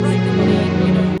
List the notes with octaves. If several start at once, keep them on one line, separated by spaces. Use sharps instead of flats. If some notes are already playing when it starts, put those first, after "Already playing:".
Already playing: A#2 F#3 G#4
F#2 D#3 G#3 F#4
D#2 D#3 F#3